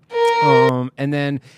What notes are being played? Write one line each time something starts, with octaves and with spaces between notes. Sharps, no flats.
A#4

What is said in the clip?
Um, and then